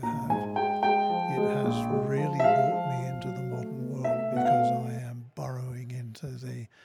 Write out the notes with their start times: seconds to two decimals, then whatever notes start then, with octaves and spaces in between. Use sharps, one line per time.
0.03 A#1 A#5
0.30 G#2 G#5
0.56 G#3 G5
0.83 G#3 G5
1.10 F3
1.37 G#3
1.64 A#1
1.90 G#3
2.17 F3
2.40 E5
2.44 G#3 F5
2.72 F3
2.98 F3
3.24 F#3
3.52 A3
3.78 B2
4.04 A3 E5
4.32 B2 F#5
4.45 F5
4.58 A3